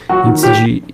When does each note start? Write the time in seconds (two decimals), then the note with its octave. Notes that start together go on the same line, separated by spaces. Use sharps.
0.09 F#3 F#4
0.26 D#3
0.43 G4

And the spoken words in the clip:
índice de